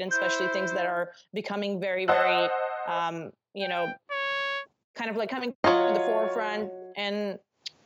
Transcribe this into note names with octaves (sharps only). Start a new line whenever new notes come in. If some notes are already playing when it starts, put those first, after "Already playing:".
E4 C5 G6
C5 D#5 F#5 A5 E6 F#6
G5
C#5
F#3 F4 C#5 D#5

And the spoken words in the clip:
And especially things that are becoming very very um, you know kind of like coming to the forefront and